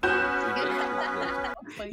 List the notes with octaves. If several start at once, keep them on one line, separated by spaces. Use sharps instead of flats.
B3 C#4 F#4 B4 G6 E7